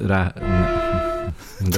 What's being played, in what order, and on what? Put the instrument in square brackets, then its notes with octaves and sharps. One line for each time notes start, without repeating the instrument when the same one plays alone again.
[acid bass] D#1 [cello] F4 [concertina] E5